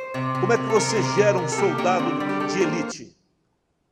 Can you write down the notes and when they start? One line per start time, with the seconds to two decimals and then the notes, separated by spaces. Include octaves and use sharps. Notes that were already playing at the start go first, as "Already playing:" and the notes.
Already playing: C5
0.14 C3
0.35 C3
0.56 C3
0.70 A4
0.76 C3 A#4
0.90 C5
0.96 C3
1.04 A#4
1.18 C3
1.38 C3
1.52 A4
1.58 A#3 G4
1.78 D3 A#3
1.99 D3 C4
2.20 G3
2.29 G4
2.40 G3 A4
2.60 A#3 C5